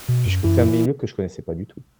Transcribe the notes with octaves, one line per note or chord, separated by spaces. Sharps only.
B2
F#2
F#2 E3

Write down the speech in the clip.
Puis je- c'est un milieu que je connaissais pas du tout.